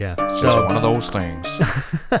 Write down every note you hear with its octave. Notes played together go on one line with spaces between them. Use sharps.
G2 D5
G2 C5
D5
D3 D#5
F2
C4
D3 D#5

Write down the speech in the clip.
Yeah. Just So one of those things.